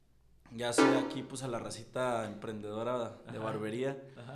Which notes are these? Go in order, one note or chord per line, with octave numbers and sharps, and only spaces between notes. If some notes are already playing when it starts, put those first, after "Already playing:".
C#4 D#4 F4 G4 A4 B4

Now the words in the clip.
ya sea aquí pues a la racita emprendedora de barbería